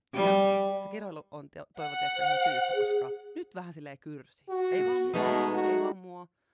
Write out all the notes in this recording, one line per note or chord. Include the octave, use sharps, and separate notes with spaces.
G3
F#5
C5
G#4
F#4
B2 G#3 A3 D#4
F#4